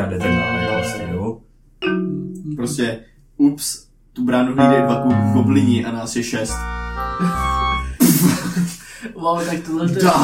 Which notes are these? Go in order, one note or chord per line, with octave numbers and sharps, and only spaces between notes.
C5 F#5
F#3 D#4 E4 F#4
C#3
G#2
A#1 A#4 F#5 D6
C4 G4
C2 C#6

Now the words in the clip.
a jdete No, dál, jo, prostě, jo. jo. Mm, mm. Prostě, ups, tu bránu hlídají dva go- goblini a nás je šest. Wow, tak tohle to je...